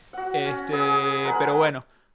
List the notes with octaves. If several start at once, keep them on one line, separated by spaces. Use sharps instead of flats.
F#4 F#5
C#4
G#4 B4 G#5
G#3 A#4 B4 F#5